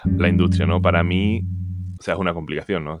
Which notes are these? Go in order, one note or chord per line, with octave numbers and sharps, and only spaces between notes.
F#2 F3 G3 C#4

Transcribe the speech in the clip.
la, industria, ¿no? Para mí, o sea, es una complicación, ¿no?